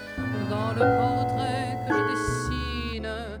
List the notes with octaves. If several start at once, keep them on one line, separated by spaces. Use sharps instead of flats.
G2 A#2 C4
C#4 B4 F#5
D#4 G#4 C#6 F#6 G#6
B2